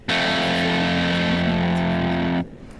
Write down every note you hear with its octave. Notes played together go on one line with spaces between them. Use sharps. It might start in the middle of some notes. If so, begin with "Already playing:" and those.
F2 A3